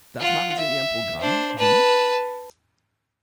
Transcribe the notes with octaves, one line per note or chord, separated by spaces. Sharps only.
F4 F#5
E5
D4 C5
B4 A5